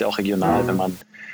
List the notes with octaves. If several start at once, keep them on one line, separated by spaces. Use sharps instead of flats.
E3
E2
B2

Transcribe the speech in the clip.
ja auch regional, wenn man